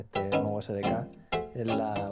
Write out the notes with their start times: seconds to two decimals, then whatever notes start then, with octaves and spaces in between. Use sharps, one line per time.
0.15 G4 B4 E5
0.32 D#3 E3 B3 C#4 D#4 E4
0.83 C#2 G#2 F3 G3 A#3 C4
1.32 A3 F#4 G#4 C5 E5 F#5
1.68 C#4 E4 G4 C#5 D5
1.96 E3 D4